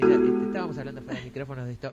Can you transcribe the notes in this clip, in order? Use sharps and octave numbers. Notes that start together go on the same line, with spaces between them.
G#3 B3 E4 F#4 G4 A4